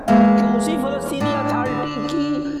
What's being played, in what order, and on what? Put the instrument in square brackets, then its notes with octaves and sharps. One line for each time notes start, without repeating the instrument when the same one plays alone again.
[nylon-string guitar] E2 G#3 A#3 E5 F5
A2 D4
D3